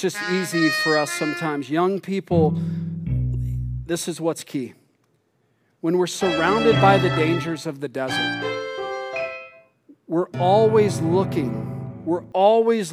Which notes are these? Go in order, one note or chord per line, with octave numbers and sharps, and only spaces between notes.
G#3
D#5
F4
G2 E3 F#3
B1
D#2 D4 C#5 E5 G5
C3 F#3 C4 C#4 A5
E6
A#1 G5 G#6
A4 C5
G4
E5 D#7
E2 A2 C3 F#3